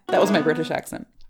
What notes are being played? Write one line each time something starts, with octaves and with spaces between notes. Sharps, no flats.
F#4
D#4
E3
G#3
B3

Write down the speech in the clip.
That was my British accent.